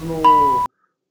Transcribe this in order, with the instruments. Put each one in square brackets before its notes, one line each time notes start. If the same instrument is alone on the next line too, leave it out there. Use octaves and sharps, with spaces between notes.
[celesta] B5